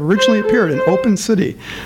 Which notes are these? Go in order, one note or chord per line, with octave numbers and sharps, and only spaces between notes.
C5
A4
C5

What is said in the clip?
originally appeared in Open City,